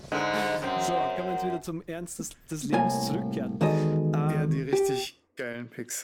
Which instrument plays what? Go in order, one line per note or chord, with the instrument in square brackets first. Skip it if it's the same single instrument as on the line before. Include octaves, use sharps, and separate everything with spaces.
[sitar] G#2 D3 G#3
F#2 C4
[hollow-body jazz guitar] C2 A2 A#3 G#5
E2 D#3 G#3 F#4 A4 D#5
G4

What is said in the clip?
So, können wir jetzt wieder zum Ernst des, des Lebens zurückkehren. Ähm, ja, die richtig geilen Picks.